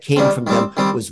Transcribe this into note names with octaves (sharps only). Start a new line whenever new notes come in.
D#3 G3 C4
D#3 G3 C4
D#3 G3 C4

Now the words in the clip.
came from them was